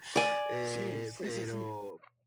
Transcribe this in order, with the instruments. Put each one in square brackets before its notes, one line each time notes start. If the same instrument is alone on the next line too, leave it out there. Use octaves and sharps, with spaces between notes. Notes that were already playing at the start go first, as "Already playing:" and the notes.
[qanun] D5 G#5